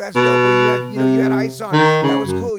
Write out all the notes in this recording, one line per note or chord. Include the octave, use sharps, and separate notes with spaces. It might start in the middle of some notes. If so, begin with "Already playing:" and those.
B2
C3
D#3
C#3
F#2